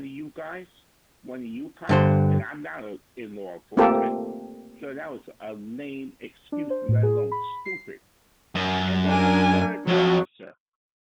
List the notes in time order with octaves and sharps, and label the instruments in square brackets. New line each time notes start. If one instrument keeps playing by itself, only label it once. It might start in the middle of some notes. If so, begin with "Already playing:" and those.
[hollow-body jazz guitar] G2 D3 C5
[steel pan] A3 A#3 C4 F4 G4 A4
[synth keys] D4
C5
A2
G#4
B5
C7
[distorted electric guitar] F#2
[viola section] D4 A#4 G#5
[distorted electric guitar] F2 [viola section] F#3